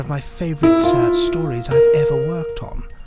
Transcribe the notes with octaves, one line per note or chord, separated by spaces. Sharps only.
E4
F4
A#4